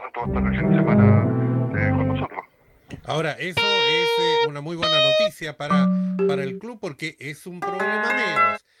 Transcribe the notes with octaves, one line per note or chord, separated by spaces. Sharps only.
F1 C2 G3
D#3 E3 F#3 G3
G#1 C3 G#3
B2 E3 A3 C4
G1 C4
A#4
D#5
F#3
G4
G4
G#3
C5
E5